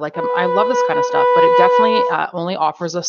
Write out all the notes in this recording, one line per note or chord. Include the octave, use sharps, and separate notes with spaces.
B4
B4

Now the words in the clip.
Like, I'm, i love this kind of stuff, but it definitely uh, only offers us